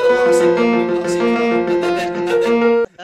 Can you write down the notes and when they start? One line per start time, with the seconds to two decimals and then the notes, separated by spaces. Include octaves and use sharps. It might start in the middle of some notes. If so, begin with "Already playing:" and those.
Already playing: B4
0.09 B3
0.26 F3
0.41 F3
0.57 A#3
0.73 F3
0.89 F3
1.04 F3
1.20 A#3
1.36 A#3
1.51 F3
1.67 F3
1.83 F4
1.98 F3
2.15 F3
2.30 A#4
2.45 A#3
2.61 A#4